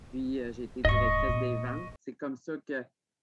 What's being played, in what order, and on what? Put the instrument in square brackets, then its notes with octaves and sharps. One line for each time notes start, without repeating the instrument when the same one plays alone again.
[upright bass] D#1 G#2 [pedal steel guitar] D#5 C#6
[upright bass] A#2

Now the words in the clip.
Puis, j'ai été directrice des ventes. C'est comme ça que